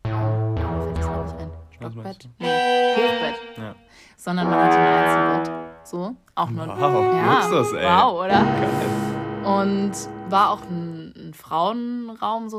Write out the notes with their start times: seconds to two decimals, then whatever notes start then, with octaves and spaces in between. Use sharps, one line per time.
0.05 A2
0.57 E2
0.96 E2
2.41 B3 G5
2.94 A#3
4.42 E2
6.76 F#4
7.23 G#4
8.30 C#2 A2 G#3 A#3